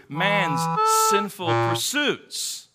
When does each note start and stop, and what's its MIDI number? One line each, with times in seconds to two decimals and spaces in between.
0.12 0.73 52
0.76 1.21 69
1.44 1.74 46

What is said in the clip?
man's sinful pursuits.